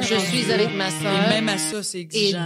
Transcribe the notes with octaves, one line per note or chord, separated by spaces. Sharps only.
G3
G3
F3
D#3
F3
D#3
D#3
F3
D#3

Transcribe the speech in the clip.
Je suis duo, avec ma sœur. Et même à ça, c'est et exigeant.